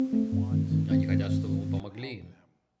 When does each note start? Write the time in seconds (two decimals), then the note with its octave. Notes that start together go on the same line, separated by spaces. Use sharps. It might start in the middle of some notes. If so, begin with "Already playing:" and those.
Already playing: C4
0.13 A3
0.32 G2
0.52 D#3
0.71 D#3
0.91 C4
1.10 G2